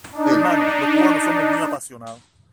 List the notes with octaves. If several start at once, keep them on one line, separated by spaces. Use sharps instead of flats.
D4 D#4